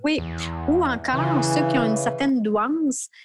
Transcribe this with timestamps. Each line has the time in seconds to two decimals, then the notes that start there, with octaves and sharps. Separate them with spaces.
0.18 E2
1.13 C#3 E3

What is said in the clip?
Oui. Ou encore, ceux qui ont une certaine douance,